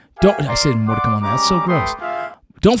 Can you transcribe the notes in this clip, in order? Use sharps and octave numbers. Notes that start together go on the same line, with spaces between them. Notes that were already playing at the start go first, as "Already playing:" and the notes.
F#4 G4 A#4 E5 F5 G#5
A#4 D5 C6
D5 F#5 C6 D6
G3 G#3 C#4 A#5 D6
A3 G4 B4 G5 C6 D#6
F4 G#4 E5 F5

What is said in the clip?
don't I said more to come on that. That's so gross. Don't